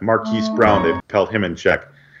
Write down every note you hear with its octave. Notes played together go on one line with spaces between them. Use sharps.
A3
D#4
F#2 C4 C#5 A#5